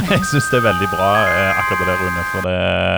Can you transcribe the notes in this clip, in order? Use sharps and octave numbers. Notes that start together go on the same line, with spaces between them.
D#6
G6
G6
D#6
G#5
G#5
D#6
C6 G#6
C7
G6
D7
G6 C7
C6
G6
G6
G6
G6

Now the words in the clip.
synes det er veldig bra, eh, akkurat det der, Rune. For det,